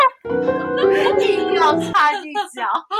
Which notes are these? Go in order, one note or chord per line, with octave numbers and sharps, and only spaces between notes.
A#4
F#2 D#3 F#3 B4
C5
B4
G4
G#4
G#4
G4
F#4
G4
A2 F3 E4